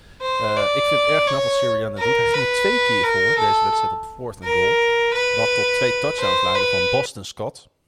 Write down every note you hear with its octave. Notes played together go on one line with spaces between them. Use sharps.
C5
D5
C#5
A#4
B4
A#4
A4
A#4
B4
C5
B4